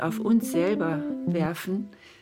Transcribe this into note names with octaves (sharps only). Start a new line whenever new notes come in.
A3
A#3
C4
E4
D4
D4
D4
C4
F3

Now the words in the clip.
auf uns selber werfen,